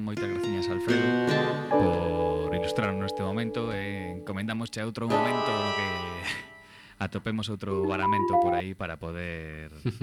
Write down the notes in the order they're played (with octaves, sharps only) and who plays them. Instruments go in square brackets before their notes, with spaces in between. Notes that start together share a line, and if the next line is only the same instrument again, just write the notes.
[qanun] F4
A#5
B2 C5 F#5
D3 G#3 G5 A5
[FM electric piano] D4 A4 B4 D5 G#5
[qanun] G#3 D4 A4 [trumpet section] G4 E5 B5
[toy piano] G4
D#4
B5
F4
F5
G5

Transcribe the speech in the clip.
Moitas graciñas, Alfredo, por ilustrarnos neste momento. Eh, encomendamos a outro momento no que atopemos outro varamento por aí para poder